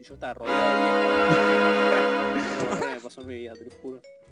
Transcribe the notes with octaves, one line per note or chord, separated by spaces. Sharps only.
G#3 C#4 D#4 B4 F5